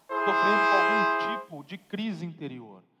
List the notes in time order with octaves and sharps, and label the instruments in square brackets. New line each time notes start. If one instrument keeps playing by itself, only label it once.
[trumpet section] E4 G#4 C5